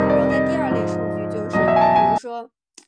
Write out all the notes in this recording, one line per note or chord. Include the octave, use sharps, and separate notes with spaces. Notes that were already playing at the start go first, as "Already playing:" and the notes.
Already playing: F2 C3 D#3 G3 D#5
D5
D#5
G#2 F3
E2 B2 F#3 D#5
E5
G#5
A5
G#5